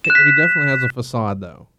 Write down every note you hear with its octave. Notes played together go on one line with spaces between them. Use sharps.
E7
F#6
B6